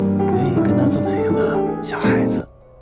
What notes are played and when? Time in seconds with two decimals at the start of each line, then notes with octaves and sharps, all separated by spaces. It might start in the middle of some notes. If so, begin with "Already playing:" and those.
Already playing: G2 E3 G3 A#3 D4
0.19 G4
0.32 F#4
0.43 F4
0.56 G2 D#3 G#3 E4
0.69 D4
0.81 C#4
0.93 D4
1.05 G4
1.17 A4
1.29 E3 A3 D4 A4
1.42 G#4
1.54 G4
1.66 G#4
2.03 A#2 G3 C4 D#4 A4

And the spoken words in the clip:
不愿意跟他做朋友的小孩子，